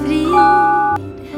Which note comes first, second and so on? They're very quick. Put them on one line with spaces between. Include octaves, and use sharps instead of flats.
D#6 D6 G#5 F#6